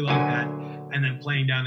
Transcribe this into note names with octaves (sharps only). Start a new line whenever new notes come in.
D2 A#2 D3 F#3 G#5